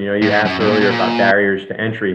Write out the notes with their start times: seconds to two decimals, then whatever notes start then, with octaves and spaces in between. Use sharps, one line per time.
0.22 A2
0.30 G#2
0.45 F#2
0.60 G2
0.66 B2
0.70 A#2
0.81 B2
0.91 A#2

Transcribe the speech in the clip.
You know, you asked earlier about barriers to entry.